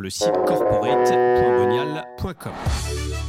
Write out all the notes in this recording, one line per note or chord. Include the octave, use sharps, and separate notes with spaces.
G#2
F#2
G#2
A#2
G#2
B2